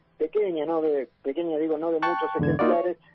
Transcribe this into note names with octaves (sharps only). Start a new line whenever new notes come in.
G5 A5 C#6 F#6
E2 G#2 D3 G#6
A#3 D#4 F4 F#4 D5
C#5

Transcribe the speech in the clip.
pequeña, no de pequeña digo, no de muchos ejemplares,